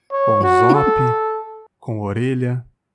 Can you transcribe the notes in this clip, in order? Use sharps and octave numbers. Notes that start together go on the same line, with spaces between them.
C#5
F#4
A4